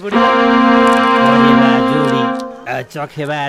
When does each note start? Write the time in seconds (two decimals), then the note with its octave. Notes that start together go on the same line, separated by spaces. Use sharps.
0.12 A#3 C4